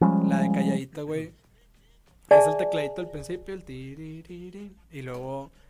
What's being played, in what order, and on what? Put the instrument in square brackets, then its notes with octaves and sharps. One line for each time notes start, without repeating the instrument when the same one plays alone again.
[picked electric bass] F3 G3 G#3 C#4
[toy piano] G#4 D5 E5 G#5 A5